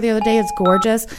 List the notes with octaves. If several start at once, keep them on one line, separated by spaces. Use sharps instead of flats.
G#5
E6